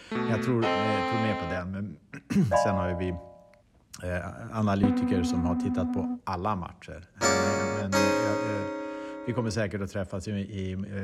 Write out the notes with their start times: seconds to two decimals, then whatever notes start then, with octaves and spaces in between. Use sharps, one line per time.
0.11 B2 A3
0.62 C4 A4 D#5
2.51 D5 D#5 F5 G#5 B5 C6
4.83 B3 C4
7.21 A#2 G#3 C#4 F#4 A5 D6
7.93 C#4 D#4 G#4 C5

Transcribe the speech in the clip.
men jag tror, eh, tror mer på den. Men sen har ju vi eh, analytiker som har tittat på alla matcher. Eh, men men eh, vi kommer säkert att träffas i, i eh,